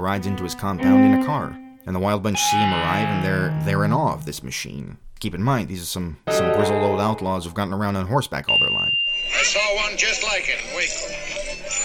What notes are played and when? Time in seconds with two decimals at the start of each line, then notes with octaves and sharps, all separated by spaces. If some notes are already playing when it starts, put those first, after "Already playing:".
0.16 B3
0.78 C4
2.35 D#3 G#5
6.27 F#3 G3 A4 D#5 E5
6.59 G#2 G#4
8.49 F7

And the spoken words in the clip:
rides into his compound in a car. And the Wild Bunch see him arrive and they're they're in awe of this machine. Keep in mind, these are some, some grizzled old outlaws who've gotten around on horseback all their lives. I saw one just like it in Waco.